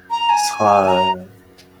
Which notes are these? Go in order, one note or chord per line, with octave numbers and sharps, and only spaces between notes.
A#5
G#5
A#5